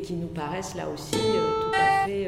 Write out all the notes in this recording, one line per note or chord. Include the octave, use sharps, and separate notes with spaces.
A4
G4